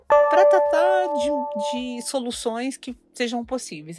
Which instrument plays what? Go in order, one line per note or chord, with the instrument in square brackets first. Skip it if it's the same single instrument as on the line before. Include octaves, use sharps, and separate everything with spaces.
[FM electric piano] D5 A5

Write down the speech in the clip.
para tratar de, de, soluções que sejam possíveis.